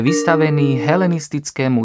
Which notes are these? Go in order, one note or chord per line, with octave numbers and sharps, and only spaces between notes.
D4 A#4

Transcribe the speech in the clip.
vystavený helenistickému